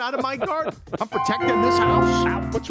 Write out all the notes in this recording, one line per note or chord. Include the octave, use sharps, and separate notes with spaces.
F#5 G5 C6
F#1 F4 F#5 C7
D2 C3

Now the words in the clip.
out of my garden. I'm protecting this house. What's